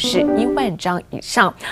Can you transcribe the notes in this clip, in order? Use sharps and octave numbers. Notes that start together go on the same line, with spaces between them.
B3
D4
G4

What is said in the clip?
是一万张以上。